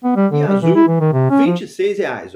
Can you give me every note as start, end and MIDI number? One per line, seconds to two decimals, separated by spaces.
0.04 0.14 59
0.16 0.27 55
0.32 0.43 50
0.48 0.57 55
0.63 0.71 52
0.75 0.87 64
0.88 1.00 52
1.00 1.09 51
1.12 1.29 48
1.30 1.43 61
1.46 1.55 53